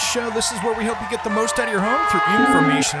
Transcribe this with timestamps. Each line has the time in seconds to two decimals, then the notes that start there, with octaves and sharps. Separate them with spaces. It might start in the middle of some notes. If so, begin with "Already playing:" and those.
1.30 D5
1.85 G#4
2.38 C4 C#4 A4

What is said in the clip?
show. This is where we hope you get the most out of your home through information